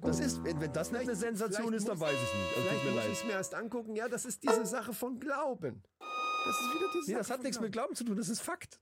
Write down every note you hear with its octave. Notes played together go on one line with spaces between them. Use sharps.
E2
E4 C#5
A4 A#4 E5
D#6